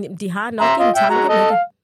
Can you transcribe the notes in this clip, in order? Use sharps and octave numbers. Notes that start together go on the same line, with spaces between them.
E5 A#5 C6
F4 D#5
E5 G5
G#3 F#4 A#5
A4 D#5
F5